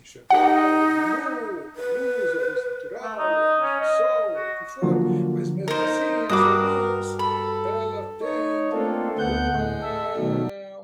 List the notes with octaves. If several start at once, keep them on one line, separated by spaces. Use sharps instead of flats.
D#4 G4 F#5
B4
A3
D#4
C#4
D#5
F#4
D3 F3 F#3 A#3 F4
D#4 A#4 C5
G2 F#4 A#4 D6 D#6
A4 B5
D#4 C#5
A3 A#3 C4 D4 F4 A4
D2 A3 B3 F#5 G6
A2
A4 E5
B2 D#3 F#3 A3